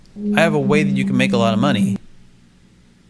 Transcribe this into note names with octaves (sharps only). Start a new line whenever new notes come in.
G#3
G3